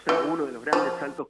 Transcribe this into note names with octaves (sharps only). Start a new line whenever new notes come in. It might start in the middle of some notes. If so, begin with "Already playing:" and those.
E3
F3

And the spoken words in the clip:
sea, uno de los grandes saltos